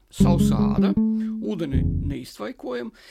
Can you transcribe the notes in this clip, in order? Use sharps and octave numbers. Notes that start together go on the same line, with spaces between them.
F#1 F#2 C#3 G3
G#3
G#3
G3
A3
F#1 E2 C#3